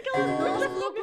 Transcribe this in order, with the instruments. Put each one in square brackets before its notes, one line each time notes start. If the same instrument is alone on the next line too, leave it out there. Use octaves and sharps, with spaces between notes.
[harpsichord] C#3 [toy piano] C#4 G#4 C#5 F#5
[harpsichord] B2
A2
B2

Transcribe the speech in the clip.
que ela Nossa, falou comeu.